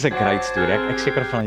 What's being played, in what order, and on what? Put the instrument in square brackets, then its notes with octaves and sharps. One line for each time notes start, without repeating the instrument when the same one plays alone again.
[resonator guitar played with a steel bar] F#3 F#4 [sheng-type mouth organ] C5 A5 [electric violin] D6 [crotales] G#6
[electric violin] C4 A#4 [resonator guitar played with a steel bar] G#4 [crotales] F6 F#6 G#6
[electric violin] G4 [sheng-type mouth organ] G5 [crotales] C7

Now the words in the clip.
is 'n great storie. Ek ek seker van